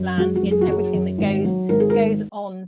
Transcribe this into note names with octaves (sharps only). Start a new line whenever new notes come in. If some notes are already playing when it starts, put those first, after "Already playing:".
Already playing: F#2
G#3 F#4
F#4
F#1
G#4
F#4
F#3 G#4
F#2
G#1
F#3
G#1 A#4
G#4
A#4
G#1